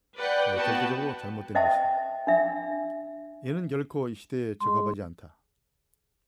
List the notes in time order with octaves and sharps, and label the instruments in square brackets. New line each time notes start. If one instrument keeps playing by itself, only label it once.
[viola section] B4 D5 F#5 G5
B3 F#4 B4 G5 A5
[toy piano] C5 D#5 E5 G5 A5
D4 E5
[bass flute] G#3 [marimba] C6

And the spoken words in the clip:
절대적으로 잘못된 것이다. 이는 결코 이 시대에 적합하지 않다.